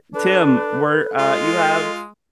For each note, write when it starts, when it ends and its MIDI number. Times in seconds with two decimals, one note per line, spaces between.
0.14 0.87 62
0.14 1.91 69
0.14 1.11 71
1.19 2.10 56
1.19 2.01 65
1.19 1.93 75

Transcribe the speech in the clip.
Tim, we're uh, you have